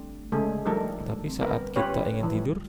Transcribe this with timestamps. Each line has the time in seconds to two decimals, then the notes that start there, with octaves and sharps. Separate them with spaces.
0.32 C#3 G#3 A3 G#4 A4
0.65 F3 G3 A3 D#4 A4 A#4
1.41 B3 A#4
1.76 C#4 F4 G4 B4 C#5
2.20 E3 F3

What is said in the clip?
Tapi saat kita ingin tidur